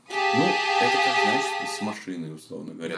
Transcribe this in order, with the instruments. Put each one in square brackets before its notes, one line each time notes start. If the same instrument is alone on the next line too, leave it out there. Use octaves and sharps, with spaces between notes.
[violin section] G4 G#4 F5 A5 D#6 B6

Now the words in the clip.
Ну, это как, знаешь, с машиной, условно говоря.